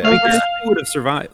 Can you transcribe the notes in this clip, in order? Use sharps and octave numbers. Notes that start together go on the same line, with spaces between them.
F5